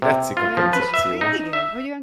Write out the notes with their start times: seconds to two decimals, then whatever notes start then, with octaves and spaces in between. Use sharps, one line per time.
0.02 C3
0.37 F4
0.57 F3
0.73 B4
0.94 E5
1.21 D#4
1.53 E5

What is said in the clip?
tetszik a koncepció. Kis, igen, hogy olyan